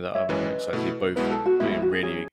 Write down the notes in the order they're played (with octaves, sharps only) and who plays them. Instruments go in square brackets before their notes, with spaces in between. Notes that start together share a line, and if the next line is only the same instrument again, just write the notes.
[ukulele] C#5 E5
[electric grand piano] G#1 F#2 E3 G#3 C#4 [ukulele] B4 D#5
[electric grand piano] B2 A3 E4
[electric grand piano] B1 B2 G#3 B3 E4 [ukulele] B4
[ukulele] A4
F#4
[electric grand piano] A1 A2 G#3 B3 [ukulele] E4
[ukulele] E4
F#4
G#4
[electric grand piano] F#3 C#4 [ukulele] G#4